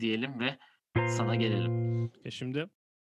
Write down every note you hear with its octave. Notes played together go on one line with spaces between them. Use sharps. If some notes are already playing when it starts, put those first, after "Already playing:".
A#2 F4 B4 C5 A#5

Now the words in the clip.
diyelim ve sana gelelim. Ya şimdi